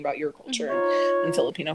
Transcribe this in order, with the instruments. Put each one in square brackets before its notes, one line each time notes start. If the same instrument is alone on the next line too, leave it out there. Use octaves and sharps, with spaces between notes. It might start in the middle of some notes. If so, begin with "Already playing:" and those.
[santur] D#4 F4 C5 [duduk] C#5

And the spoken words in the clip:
about your culture and, and Filipino